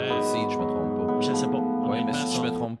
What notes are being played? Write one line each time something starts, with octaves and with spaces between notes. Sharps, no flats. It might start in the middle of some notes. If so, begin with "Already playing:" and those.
Already playing: G#2 F#3
D#3 B3
G#2
F#3
G#2
A2 B3
F3
F3
A2
A2
F3